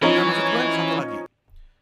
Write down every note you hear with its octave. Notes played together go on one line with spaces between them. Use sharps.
E3 F3 C#4 D#4